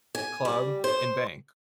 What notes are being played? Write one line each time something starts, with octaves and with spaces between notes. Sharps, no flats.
G#5
G3
C5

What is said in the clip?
club and bank.